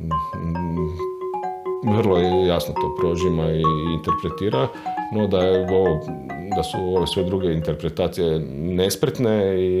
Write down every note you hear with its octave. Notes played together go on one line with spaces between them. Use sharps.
C#5 C6
C#5
C#5 A#5
F#4
F#4
F#4
G#5
C#5 F#5
F#4
C5 G#5
F#4
F5
F#5
C5 G#5
C5
F#4 A#5
F#4
F#4
C5
A#4 C#6
D#4
D#4 C#6
A#4
C#5 A#5
D#4
F#5
D#4 G#5
D#4
C#4 F5
D#5
C#4 F5
F#4 D#5
C#4
C#4 F5
C#4 F#5
C#5 G#5
C#4 A#5
C5
C5
C5